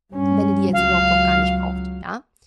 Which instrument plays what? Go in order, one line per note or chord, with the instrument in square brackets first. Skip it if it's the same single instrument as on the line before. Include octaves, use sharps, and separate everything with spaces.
[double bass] G2 C#4
[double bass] C#2 F#3 [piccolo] F5